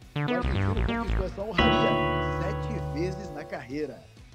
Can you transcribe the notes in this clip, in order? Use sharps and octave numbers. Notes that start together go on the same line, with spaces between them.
D3
B3
C2
G2
A#1
A#3
A1
D2 A#2 D#3 B4 C#5 E5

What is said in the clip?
O argentino conquistou essa honraria sete vezes na carreira.